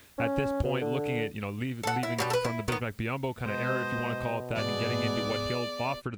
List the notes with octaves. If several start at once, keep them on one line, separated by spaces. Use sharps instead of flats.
C#4
B2
D3
A4 F#5
E4
B2 D3 G3
A4 B4
E4
D#3 B3
B2 G#3 C5 D#5
G#2 C3 F3 B3 G#4 D5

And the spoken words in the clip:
At this point, looking at you know leave, leaving from the Bismack Biyombo kind of era, if you want to call it that, and getting into what he'll offer to